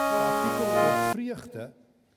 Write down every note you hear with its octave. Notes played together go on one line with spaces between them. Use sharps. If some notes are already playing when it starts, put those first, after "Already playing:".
Already playing: C#4 D#5
G#3
A#2
F4